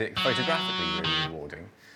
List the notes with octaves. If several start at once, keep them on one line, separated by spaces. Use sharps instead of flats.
F#3
D#3